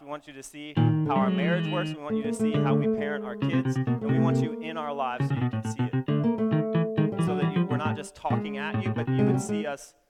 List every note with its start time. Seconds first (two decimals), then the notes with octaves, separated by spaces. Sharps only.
0.76 A#2 D#3
1.06 D3
1.16 G3
1.21 G#3
1.28 F#3
1.40 F3
1.53 E3
1.65 D#3
2.10 A3
2.24 A#3
2.39 A3
2.54 D3 G#3
2.69 A3
2.84 A3
2.98 G#3
3.42 C#3
3.53 C3
3.65 C3
3.76 C3
3.87 B2 A#3
4.01 A3
4.09 C3
4.16 A3
4.31 A#3
5.20 C#3
5.30 C#3
5.37 A#2
5.41 B2
5.53 A2
5.65 A2
5.79 B2
5.93 C3
6.08 D3 A3
6.24 A#3
6.38 A3
6.53 D#3
6.75 E3
6.97 D#3 G#3
7.12 G3
7.19 E3
7.27 F#3
7.42 E3 G3
7.56 F3
7.71 B2
7.85 A2
8.30 A#2 G#3
8.74 A2
8.86 A2
8.96 A#2
9.07 C3
9.19 G#3
9.26 F#3
9.34 G3
9.49 G#3